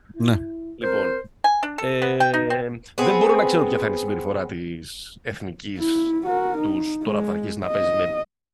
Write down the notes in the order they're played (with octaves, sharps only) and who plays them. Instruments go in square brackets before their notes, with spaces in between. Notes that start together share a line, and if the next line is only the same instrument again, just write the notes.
[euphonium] E4
[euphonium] C4 [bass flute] A#4 [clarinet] C5
[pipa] G#5
D4
A4
B3
G5
D#4
C4
[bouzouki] B3 C4 G#4
[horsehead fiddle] E4
F#4 A#4
D#4
G#3
D#5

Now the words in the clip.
Ναι. Λοιπόν, ε, δεν μπορώ να ξέρω ποια θα είναι η συμπεριφορά της εθνικής τους τώρα που θα αρχίσει να παίζει με